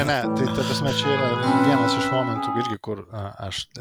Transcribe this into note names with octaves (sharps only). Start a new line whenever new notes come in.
A2 E3 G3
B4
G#4
C4 C#4 E5
G#4